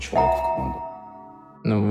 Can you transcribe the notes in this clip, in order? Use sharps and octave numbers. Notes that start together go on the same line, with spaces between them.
E5 F#5 A#5